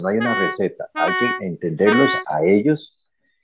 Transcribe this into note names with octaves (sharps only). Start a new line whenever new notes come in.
G#4
F#4
D#4
F#4
D#4
F#4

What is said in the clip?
No hay una receta. Hay que entenderlos a ellos